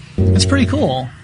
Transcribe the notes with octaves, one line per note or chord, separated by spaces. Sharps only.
F#2 A2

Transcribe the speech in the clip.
It's pretty cool.